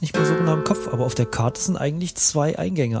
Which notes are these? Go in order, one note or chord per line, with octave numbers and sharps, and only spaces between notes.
A3 F#4 A#4 C5